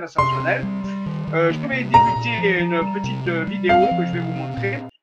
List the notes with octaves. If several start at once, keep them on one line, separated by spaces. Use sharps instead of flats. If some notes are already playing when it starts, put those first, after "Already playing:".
C3 C6
C4
G3
G3
D#3
D#3
A#3
C3
A#2 A#5
A#2
F3
F3
G3
C3
G3
G3
C4 F5
F3
C3
C4
A#2